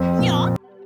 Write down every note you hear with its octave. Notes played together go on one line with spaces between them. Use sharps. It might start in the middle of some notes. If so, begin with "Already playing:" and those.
Already playing: F2 C4
A#2